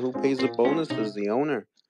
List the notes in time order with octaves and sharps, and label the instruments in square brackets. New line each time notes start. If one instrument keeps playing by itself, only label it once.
[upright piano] G#3 C4 F4
[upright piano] A#2 [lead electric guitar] C4
[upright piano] G#3 C4 F4 [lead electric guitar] C#4
[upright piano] C3 [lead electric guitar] D#4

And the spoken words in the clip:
Who pays the bonuses? The owner.